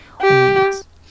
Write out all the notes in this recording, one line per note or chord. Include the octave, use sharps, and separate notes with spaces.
G4